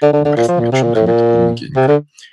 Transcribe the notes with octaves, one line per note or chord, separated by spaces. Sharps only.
D3
D3
D3
A#2
F3
A#2
C3
A#2
A2
A#2
C3
D3